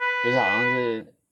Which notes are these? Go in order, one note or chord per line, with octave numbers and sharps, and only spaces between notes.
B4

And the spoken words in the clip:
就是好像是。